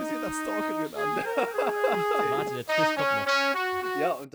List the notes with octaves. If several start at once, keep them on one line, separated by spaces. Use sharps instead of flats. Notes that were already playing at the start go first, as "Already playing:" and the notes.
Already playing: D#4
G#4
A#4
G#4
D#4
C#4
C#4
F#4
F#4